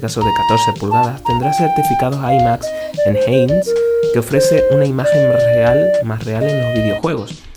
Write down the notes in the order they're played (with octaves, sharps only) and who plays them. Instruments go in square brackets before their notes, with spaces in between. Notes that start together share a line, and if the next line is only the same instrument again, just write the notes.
[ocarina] A#5
A5
A#5
G5
F5
D#5
D5
C5
C5
D5
A#4
C5
D5
D#5